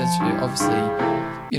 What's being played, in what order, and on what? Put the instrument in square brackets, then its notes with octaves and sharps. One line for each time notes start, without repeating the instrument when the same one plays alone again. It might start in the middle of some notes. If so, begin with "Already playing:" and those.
Already playing: [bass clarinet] F3
[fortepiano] G2 E3 G3
[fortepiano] G2 E3 G3 [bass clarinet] C#3
[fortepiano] C3 E3 A3 C4